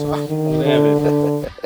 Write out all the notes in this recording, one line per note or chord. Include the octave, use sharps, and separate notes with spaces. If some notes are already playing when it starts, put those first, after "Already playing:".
Already playing: D3
D#3
D3
D3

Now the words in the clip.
Tchau. Whatever.